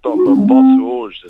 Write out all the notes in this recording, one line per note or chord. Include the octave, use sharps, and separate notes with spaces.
D#4
F#4
C#4
G#3
C4